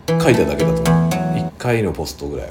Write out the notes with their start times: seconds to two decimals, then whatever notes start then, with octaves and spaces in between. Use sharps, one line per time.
0.08 E3
0.34 A3
0.59 E3
0.85 E2
1.11 F#3